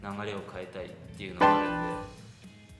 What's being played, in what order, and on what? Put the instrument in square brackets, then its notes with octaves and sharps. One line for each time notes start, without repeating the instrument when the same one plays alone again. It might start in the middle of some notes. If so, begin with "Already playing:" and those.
[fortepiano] D4 B4 G5 A5 B5 C6